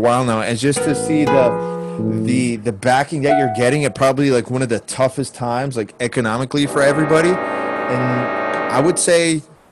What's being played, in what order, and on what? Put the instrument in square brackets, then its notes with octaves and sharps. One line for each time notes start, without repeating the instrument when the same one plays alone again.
[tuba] A1 [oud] B3 A#4
[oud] F3 [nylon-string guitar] G#4 B4
[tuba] A2
[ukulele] E5 F#5
[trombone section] A1 G2 B2 A3 C#4 D#4